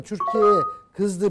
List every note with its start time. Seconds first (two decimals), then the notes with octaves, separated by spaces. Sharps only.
0.20 C#6
0.28 F5
0.35 B4
0.42 D#6